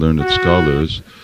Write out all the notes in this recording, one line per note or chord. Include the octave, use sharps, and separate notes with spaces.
F#4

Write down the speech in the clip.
learned scholars,